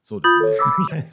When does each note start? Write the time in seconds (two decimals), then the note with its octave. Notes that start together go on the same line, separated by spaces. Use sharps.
0.24 F4 B5 D#6 G6 A6 F#7
0.40 A4 C#5
0.59 B5 D6 E6